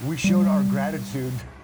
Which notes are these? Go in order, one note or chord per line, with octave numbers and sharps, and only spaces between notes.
G3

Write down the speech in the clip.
We showed our gratitude.